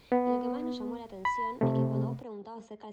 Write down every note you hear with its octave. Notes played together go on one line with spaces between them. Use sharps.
B3
B5
C3 A3